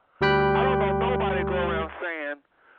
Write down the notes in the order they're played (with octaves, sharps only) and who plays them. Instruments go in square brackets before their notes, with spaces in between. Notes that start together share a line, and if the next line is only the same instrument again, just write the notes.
[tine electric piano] D2 G3 G4 G5 B5 F#6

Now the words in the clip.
I don't know nobody go around saying,